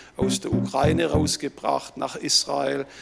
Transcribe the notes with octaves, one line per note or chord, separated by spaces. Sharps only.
A#2 G3 C4
A#2 G3 C4
F2 C3 F3 C4
F2 C3 F3 C4